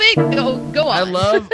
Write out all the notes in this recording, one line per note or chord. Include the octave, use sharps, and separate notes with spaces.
D3 D#3 A#3 D4 E4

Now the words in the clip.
it? Go go on. I love,